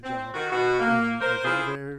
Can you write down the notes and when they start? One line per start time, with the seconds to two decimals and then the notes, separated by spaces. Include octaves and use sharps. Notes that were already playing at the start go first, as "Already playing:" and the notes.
0.04 C4
0.34 D#3 F#4
0.51 B2 F#4
0.79 A#3
1.21 A#4 C5
1.44 E4 F4 G#4 C5